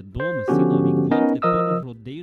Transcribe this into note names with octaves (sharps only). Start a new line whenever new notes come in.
C5
D3 F3 B3 C#4 F#4 G4
B3 C#4 D#4 A#4 D#5
F3 A#4 D#5 D#6 E6